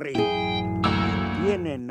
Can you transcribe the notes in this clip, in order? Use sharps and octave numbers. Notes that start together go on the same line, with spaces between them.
A1 F#2 E4 G#4 G5
D2 A#3 E6